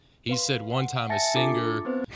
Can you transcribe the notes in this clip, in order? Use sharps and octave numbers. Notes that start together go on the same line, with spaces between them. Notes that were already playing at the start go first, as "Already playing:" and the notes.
B4 F5 C6
F#5
E5 G#5 A5 A6 A#6 C#7
D4 F4 A4 A#5 D6 A6
B3 C4 B4 C5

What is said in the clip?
he said one time a singer